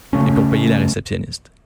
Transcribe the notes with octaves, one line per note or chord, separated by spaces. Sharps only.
C#3 A3 C#4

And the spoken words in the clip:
Et pour payer la réceptionniste.